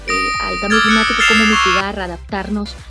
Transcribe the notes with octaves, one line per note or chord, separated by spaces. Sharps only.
D#6 A#6 D7
D6 E6 F6 G#6 A6
F#6 C#7
E6 F6 A6 C7 E7 F7
C#6 E6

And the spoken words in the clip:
al cambio climático, cómo mitigar, adaptarnos